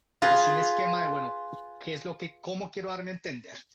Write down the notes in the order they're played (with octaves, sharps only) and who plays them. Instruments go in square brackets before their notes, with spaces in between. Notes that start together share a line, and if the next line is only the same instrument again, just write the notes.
[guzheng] F4 G#4 B4